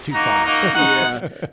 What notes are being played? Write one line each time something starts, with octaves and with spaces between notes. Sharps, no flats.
A#3 D#4 F#4 A#5
A#3 D#4 F#4
G#3 D#4 F#4 F#5